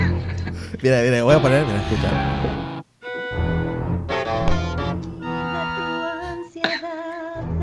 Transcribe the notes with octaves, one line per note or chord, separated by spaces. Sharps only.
F1 C2 G#2 E4 F4 G4 D6
F#1 E5 C6
C#2 C#3 E3
F1 F2 C#5 G5
B4 F#5
C3 F#3 A4
A2
F3 F4
C#3
E3 B3 B4 A#5 F6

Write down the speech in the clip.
Mira, mira, voy a poner, mira, escucha.